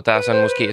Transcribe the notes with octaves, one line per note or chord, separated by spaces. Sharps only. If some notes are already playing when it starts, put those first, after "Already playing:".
B4
C5
B4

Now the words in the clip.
der er sådan måske er